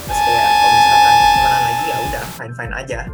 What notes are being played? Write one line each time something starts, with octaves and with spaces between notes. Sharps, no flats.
G#5 A5